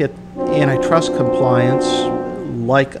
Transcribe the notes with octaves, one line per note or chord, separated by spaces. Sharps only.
B2 C4 D4 F4 C5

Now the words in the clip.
at antitrust compliance, like